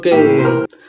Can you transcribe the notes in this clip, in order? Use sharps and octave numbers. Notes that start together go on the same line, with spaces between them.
A2 E3 A#3 E4 G4
C5
A#4